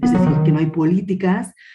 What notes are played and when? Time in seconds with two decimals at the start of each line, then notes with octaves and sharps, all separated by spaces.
0.03 B3
0.15 F#3
0.26 D#3